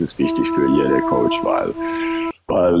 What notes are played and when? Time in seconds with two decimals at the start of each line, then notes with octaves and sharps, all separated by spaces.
0.19 E4
1.73 E4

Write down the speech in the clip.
ist wichtig für jeder Coach, weil weil